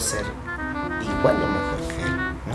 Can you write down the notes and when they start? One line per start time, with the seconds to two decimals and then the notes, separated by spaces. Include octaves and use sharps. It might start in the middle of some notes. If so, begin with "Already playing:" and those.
0.06 C5
0.10 B3 C#5
0.22 B4
0.34 B3
0.47 F4
0.58 C3 D#4
0.74 D4
0.82 F3
0.89 D#4
1.05 C3 D4
1.30 D#3
1.54 B3
1.77 E3
2.02 F2 F4
2.18 F#4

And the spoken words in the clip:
ser igual o mejor que él. ¿no?